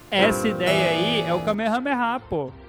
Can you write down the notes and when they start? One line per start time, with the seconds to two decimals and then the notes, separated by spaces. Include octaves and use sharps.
0.18 G2 A#2 C4
0.67 E3 G#4 D5 E5 C#6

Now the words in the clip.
Essa ideia aí é o Kamehameha, pô.